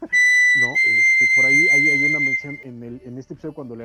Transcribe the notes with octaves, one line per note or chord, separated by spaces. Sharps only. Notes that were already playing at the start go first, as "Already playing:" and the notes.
B6
C7